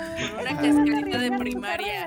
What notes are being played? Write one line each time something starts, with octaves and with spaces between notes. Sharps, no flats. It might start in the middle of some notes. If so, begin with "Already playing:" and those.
Already playing: E4
D4
B3